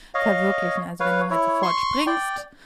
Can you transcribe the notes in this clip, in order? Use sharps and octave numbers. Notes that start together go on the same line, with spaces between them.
C#5 D#5 F5
B4 C#5 F5
E4 C#5
C6 C#6
D5 G5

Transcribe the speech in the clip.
verwirklichen. Also wenn du halt sofort springst,